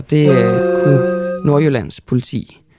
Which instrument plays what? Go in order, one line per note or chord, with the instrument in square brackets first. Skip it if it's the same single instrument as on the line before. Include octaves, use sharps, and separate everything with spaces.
[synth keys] F#3 D#6 [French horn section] F4 F#4 [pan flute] C5